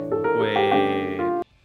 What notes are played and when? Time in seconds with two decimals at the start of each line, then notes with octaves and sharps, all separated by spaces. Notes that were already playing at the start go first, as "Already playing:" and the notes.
Already playing: A2 E3 A3 D4 C#5
0.12 A4
0.24 A#4
0.40 A4
0.56 G4
0.71 D3 A3 C#4 G4
1.19 F4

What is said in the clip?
Mm. Pues.